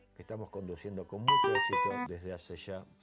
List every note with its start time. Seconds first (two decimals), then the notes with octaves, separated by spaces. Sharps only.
1.28 B5
1.44 G4
1.55 A#5
1.73 B4
1.90 B3